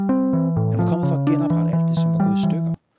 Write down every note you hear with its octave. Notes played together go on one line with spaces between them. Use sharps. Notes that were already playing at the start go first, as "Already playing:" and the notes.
Already playing: G3
C4
E3
A2
F3
C#3
D4
E3
E3
E3
G3
E3